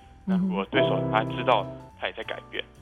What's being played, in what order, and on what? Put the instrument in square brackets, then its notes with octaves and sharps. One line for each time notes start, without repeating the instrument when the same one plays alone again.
[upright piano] C3 D#3 E3 E4